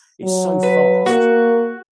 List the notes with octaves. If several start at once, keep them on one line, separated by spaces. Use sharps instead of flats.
F#3
B4
A#3 F#4